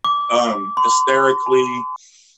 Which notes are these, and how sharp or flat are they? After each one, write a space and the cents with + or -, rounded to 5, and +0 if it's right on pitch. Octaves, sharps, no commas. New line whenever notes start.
D6 -20
C6 -45
G#5 +40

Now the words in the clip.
um, hysterically.